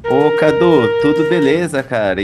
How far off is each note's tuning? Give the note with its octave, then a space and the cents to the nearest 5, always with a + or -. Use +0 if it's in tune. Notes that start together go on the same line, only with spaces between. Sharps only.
A#4 +5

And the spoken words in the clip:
Ô, Cadu, tudo beleza, cara?